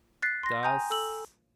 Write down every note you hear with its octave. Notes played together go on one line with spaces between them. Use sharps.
F#6 A6 B6 C7
C6 A#6
G5 G#5 A#5 D#6 G6
A4 E6 F#7